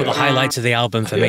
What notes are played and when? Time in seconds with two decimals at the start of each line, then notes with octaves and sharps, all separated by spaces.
0.15 D3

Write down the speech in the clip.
of the highlights of the album for me.